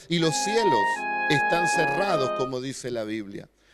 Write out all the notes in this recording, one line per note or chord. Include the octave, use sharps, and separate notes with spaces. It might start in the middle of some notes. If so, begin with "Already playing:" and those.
C#3 G#3 C4 G#5
C3 D#3 G#3 C4 A#5
C3 F3 G#3 C4 G#5
A#2 F3 G#3 C4
C#3 F3 A#3
C3 F3 G#3 C4 D#5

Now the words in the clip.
Y los cielos están cerrados, como dice la Biblia.